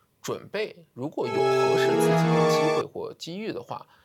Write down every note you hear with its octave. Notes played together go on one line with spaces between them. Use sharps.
C3 A4 G#5 E6
E3 A#3 G#4
D#3 A5 C#6 D6